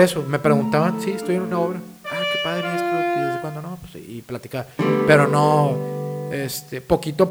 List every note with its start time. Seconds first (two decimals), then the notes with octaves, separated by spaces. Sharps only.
0.16 E4
0.44 A3
0.61 A#5
0.77 E4
0.93 A4
1.09 F5
1.22 D4
1.37 A2
1.53 F#4
2.06 D5
2.63 F4
4.79 D3 G3 A3 B3